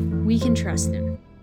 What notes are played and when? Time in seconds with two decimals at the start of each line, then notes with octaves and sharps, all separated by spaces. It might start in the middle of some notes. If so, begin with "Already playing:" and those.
Already playing: F2 E3 A3
0.11 F2 E3 A3
0.42 F2 E3 A3 C5
0.72 F2 E3 A3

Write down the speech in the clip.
we can trust them.